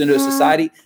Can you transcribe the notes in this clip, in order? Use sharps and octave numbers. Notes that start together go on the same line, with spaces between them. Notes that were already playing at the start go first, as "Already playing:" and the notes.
C#4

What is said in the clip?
into a society,